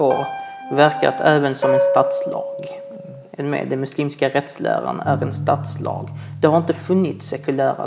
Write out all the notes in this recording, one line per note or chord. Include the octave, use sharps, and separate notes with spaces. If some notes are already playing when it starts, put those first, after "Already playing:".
G5
C4
C#5 A#5
G#2 D3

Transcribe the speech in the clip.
år verkat även som en statslag. Med den muslimska rättsläran är en statslag. Det har inte funnits sekulära